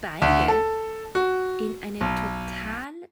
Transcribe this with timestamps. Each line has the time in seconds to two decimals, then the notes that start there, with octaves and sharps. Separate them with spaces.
0.22 D2
0.48 A4
1.15 F#4
2.01 B1